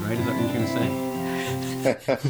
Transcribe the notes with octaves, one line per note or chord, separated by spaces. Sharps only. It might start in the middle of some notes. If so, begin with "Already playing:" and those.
Already playing: F3
C3 E4
D4
C4
E4
C3 G3 G4
F3
C3